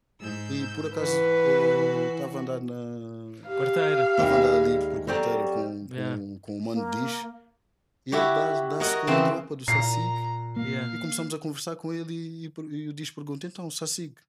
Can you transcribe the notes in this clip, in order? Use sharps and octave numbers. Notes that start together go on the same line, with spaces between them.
G#2 E6 G6
E3 F#4 B4
G4 F5
D#2 D#3 G3 G#3 E5 G5
F#3 G3 C4 A4 A#5
A#3
E4 F#4 G4 C#5
F#4 A#4 C#5 D#5 F#5
C#3 E3 C4 C5
A#2 A#5 C7
A#3 F5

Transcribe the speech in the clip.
e por acaso estava a andar na. Quarteira. Estava a andar ali por Quarteira com, com, Yeah. com o Mano Diz e ele dá- dá-se com tropa do Sacic Yeah. e começamos a conversar com ele e, e, e o Diz pergunta: então, o Sacic